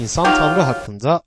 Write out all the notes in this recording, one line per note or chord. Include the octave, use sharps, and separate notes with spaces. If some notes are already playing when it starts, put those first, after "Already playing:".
D#3 F#3 F4 G4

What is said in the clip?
insan Tanrı hakkında